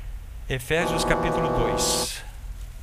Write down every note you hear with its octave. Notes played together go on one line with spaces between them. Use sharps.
D#2 B2 E3 F3